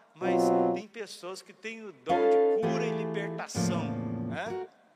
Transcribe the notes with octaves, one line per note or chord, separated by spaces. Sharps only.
B2 F#3 C4 F4
C#4 D#4 F4 A4 B4 F5
E3 A3 E4 F4 G4 G#4
E2 A2 C#3 F3 A#3
F#4 A#4